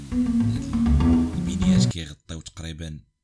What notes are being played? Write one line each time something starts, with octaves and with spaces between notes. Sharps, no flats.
B3
A#3
A1
C#4
A#3
C#2
E2
D#4
F3
G3
F#3
B2